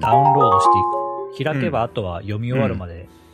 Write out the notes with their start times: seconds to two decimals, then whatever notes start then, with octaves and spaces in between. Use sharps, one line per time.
0.03 A#5
0.11 G4 F5 G#5
0.25 G5 A#5
0.37 A#4 C#5 D#6
0.51 A#5 C#6
0.64 F4 G#5 C6
0.92 G#4 C#5
1.18 G4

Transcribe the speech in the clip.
ダウンロードしていく。開けばあとは読み終わるまで、